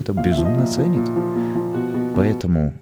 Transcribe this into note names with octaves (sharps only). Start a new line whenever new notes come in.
A#2 F5
E5
F3
D#5
A#2 E5
F3
A#2
F3
A#2
F3
B2
B2
B2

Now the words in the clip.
это безумно ценит. Поэтому